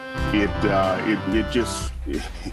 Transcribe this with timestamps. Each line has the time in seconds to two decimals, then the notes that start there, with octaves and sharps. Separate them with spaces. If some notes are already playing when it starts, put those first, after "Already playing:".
Already playing: C4
0.14 C3 E3
0.34 F2 D4
0.47 D4
0.54 C3 E3
0.62 C4
0.74 G2 C4
0.86 C4
0.95 D3 A#3
1.06 C4
1.16 G2 D4
1.37 D3
1.57 G2 E4